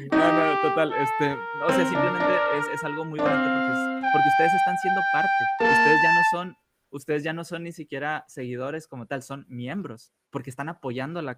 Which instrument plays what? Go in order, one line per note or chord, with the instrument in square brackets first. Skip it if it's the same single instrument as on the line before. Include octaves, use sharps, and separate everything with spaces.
[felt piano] D#4 [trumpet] G4
[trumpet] A4
A#4
[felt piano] C4
D4
D4
D4
[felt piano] C4 [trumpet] F5
[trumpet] G5
G5
[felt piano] A#3 [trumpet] A5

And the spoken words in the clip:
No, no, total, este, o sea, simplemente es, es, algo muy bonito porque, porque ustedes están siendo parte, ustedes ya no son, ustedes ya no son ni siquiera seguidores como tal, son miembros, porque están apoyando la